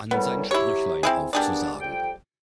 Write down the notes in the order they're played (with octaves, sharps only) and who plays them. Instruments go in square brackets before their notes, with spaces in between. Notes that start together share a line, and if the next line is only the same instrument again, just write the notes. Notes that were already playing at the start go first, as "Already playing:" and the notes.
[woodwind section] F#2 A2 G3 [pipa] B3
[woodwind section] F#3 G4 [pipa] E4 C#5
[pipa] C4 E4 G#4
[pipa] G3 G#4 D5 [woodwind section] A#3 B3 D4
[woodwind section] F2 G5